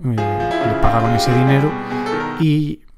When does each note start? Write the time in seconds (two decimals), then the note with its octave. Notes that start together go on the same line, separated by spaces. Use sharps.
0.18 F3 G#4
0.40 F3
0.51 E4
0.61 C#3
0.83 C4 F4
0.99 G#3 F4
1.15 G4
1.26 C4
1.31 G#4
1.47 G3
1.69 B2
1.90 B2 G#4
2.06 A4
2.12 D#3
2.20 A#4